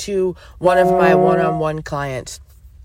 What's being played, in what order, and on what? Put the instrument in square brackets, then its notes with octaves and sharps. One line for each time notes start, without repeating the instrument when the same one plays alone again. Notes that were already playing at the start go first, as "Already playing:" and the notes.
[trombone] F#3 [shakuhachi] F5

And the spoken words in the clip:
to one of my one on one clients